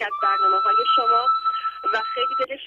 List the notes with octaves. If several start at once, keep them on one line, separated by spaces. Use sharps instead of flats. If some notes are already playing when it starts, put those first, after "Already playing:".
D6
E6
E6
E6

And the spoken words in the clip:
از برنامه های شما و خیلی دلش